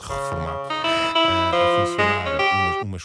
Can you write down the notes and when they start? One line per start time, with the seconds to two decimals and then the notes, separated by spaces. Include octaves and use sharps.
0.09 C#3
0.47 C#3
0.70 D#4
0.84 E4
1.15 E4
1.52 F3
1.99 G#3
2.26 C#4
2.39 G4